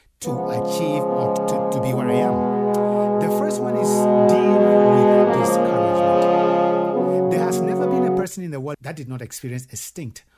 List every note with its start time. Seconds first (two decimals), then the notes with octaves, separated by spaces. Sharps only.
0.23 C#3 F3 G#3 B3
1.07 B3
1.48 A#3
1.90 B2 G#3 B3
3.58 B2 G#3
5.25 C#3 F3 G#3 A#3
6.09 B3
6.93 C#3 F#3 B3
7.35 A#3
7.76 B3